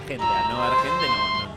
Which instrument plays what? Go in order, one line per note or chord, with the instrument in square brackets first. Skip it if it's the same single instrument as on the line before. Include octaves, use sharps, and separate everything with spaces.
[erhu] A#5 [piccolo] E6
[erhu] C5
[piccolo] C6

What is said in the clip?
gente, al no ver gente no, no,